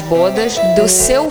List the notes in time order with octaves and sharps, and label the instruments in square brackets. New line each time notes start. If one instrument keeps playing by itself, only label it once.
[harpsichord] C3
B3
E4
F#3
D2